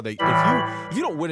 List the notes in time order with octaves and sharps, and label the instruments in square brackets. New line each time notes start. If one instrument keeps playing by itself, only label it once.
[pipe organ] A2 E3 G3 B5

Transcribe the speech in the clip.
they if you if you don't win